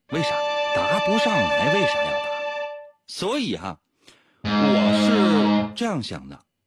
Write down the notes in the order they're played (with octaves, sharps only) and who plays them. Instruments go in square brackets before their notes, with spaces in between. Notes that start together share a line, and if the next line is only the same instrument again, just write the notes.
[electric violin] D5 A5
[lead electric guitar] G#2